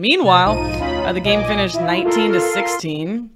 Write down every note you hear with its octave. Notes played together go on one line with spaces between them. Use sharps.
C3 A6
B1 G#2 F3 D#4 D#7
D2 C#4 D#4 F4 B5
B1 A#2 D#5 G#5 D6
E4 F4
F4 A4 A#4 C6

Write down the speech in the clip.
Meanwhile, uh, the game finished 19 to 16.